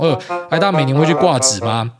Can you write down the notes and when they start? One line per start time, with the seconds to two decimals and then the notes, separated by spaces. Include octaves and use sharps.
0.07 F#3
0.29 F3
0.52 E3
0.73 D#3
0.95 D3
1.02 D#3
1.09 D3
1.17 C3
1.40 C3
1.61 A#2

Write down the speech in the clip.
二，挨大每年会去挂纸吗？